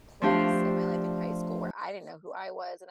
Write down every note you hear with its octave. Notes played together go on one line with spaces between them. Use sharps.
F3 A3 D4 G4 F5